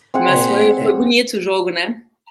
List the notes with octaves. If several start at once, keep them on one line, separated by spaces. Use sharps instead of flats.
C4 G#4 F#5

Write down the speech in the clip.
Mas é, foi, foi bonito o jogo, né?